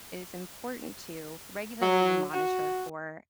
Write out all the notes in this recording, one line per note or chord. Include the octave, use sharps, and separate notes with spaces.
F#3
F#4